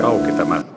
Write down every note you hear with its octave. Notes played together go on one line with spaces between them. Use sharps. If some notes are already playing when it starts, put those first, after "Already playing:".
Already playing: D3 F3 A3 E4 B4
D3